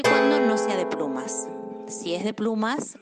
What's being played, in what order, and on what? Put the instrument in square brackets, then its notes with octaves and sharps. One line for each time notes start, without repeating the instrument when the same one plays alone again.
[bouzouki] A3 C4 G#4 B4